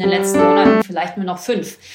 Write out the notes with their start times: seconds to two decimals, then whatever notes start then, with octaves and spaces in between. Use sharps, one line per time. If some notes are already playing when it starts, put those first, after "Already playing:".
0.03 G3
0.34 D4 A4
0.65 A3